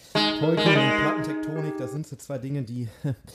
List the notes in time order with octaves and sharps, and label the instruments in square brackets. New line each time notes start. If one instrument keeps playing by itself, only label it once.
[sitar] G#3 [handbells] D#4
[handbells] A#4
[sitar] G#3
G3
[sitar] G#3 [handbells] D#4
[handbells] D#4
D#4
G4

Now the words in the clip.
Tolkien und Plattentektonik, das sind so zwei Dinge, die